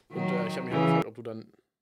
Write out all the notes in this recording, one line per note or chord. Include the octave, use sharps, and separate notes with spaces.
D#3 F#3
C#3 E3